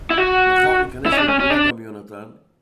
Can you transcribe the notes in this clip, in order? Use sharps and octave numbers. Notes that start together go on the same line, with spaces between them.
E4
F#4
E4
C#4
D4
C#4
C#4
D4